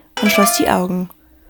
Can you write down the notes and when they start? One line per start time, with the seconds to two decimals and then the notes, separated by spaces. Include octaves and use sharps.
0.17 B4
0.26 E4
0.34 D5
0.43 F4